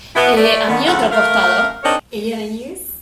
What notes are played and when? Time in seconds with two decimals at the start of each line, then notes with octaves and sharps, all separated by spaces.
0.16 B2 B3 E4
0.37 A3 D5
0.68 D3 D#3 B3
0.87 D2 C#3 F3 A4 F#5
1.12 A3 A#4 F5
1.83 C4 D4 D#4 G#4 A#4 C#5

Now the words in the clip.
Eh, a mi otro costado, Eliana Iñiguez.